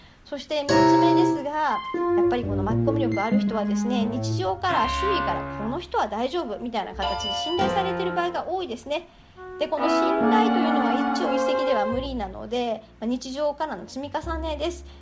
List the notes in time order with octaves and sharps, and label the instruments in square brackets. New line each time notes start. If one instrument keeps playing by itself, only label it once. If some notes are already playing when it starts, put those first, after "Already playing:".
[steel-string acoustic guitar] C3 A#5 [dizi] E4 [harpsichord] C#5
[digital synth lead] C6
F4
G2
A#2
A2
C7
G#3
G#3
A2
[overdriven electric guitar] C#3 C6
[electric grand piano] D5 F5 A5 [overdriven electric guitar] B5
[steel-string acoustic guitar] F3 F4 [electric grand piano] C4 A#4
[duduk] F#4
[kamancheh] B3 E4 [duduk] C#4
[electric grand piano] A#3 [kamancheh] D4 F#5
[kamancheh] C5